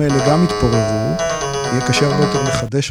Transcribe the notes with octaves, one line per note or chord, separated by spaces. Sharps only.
B2
A2
G#2
G#2
A2
E3
D#3
C#3
C#3
B2
B2
G#2
F#2
G#2
C#3
E3